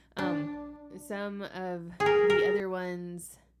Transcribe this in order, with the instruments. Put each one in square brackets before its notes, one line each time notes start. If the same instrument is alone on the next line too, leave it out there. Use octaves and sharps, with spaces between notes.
[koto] D4
G#4
A#4
A#4